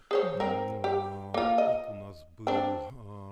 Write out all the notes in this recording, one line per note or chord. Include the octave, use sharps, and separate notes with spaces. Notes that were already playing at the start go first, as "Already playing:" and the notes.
G#4 C5 C#5
C4 A#4
G4
A#3 F4
D#5
C4 D4